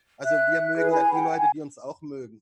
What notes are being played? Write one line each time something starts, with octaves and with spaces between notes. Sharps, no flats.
E5 F#6
E4 G#4 B4
G#5 B5
F#5 G5
G#5